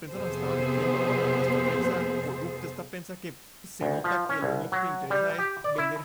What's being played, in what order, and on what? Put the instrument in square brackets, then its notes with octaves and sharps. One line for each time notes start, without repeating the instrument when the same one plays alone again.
[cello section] F2 C3 B3 G#4 A4 C5
[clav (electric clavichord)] D2
F3
C#4
C2
F#3
G3
G4
D5
E4